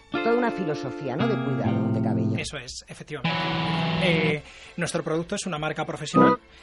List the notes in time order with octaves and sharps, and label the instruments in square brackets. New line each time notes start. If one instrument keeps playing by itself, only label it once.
[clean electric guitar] D4 F4 A4 C5
C3 A#3 G#4
A2 C3 F3
[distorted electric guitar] E3 F#3
[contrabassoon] C2 [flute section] B4 D#6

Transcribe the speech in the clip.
toda una filosofía, ¿no? De cuidado de cabello. Eso es, efectivamente, Miriam. Eh, nuestro producto es una marca profesional